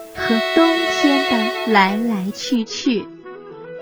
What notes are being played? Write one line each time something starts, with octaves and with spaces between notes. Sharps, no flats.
F#4 E5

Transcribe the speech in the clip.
和冬天的来来去去。